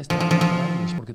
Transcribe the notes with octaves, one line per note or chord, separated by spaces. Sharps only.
F3
F3
F3
F3